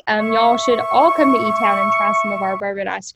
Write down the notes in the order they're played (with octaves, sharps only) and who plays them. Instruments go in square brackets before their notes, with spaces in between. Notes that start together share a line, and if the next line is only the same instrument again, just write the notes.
[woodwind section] E5 C#6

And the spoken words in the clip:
Um, y'all should all come to E Town and try some of our bourbon ice